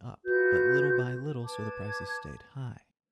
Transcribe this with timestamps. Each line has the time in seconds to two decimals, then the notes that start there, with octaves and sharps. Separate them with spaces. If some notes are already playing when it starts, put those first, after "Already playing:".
0.24 F4 F#4 B4 G6
1.44 B4 A5 D6 G#6